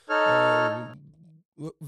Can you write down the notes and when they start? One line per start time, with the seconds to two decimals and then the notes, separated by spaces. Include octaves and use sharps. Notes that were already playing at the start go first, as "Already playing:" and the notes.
0.09 D#4 A4 C#5 F6